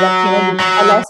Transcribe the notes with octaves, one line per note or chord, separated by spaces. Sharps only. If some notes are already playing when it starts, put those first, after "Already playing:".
Already playing: F#3
F#3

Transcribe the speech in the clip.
That's, you know, a loss